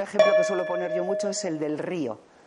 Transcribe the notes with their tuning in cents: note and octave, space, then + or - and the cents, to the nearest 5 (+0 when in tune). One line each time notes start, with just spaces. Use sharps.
D#5 +10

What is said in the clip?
ejemplo que suelo poner yo mucho es el del río.